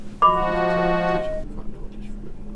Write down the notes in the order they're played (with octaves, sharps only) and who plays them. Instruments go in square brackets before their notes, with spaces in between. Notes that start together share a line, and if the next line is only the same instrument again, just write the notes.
[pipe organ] F3 F#4 [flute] D#5 [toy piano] B5 D6